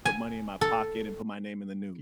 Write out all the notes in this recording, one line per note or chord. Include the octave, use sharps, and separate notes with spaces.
G#5
A4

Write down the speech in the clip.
put money in my pocket, and put my name in the news.